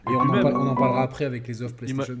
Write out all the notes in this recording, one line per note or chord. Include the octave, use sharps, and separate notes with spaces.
C6
C#6
B2 G3 B3 D6
C#6
B2 G3 B3 B5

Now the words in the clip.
Et, on, en on, en parlera après avec les offres PlayStation.